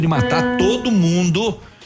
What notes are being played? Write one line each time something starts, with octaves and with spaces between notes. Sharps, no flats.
B3